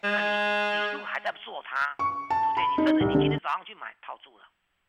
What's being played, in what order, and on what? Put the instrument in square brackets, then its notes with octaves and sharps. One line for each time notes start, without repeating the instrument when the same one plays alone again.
[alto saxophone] G#3
[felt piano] C#6
A5
B5
D#4
C2
D3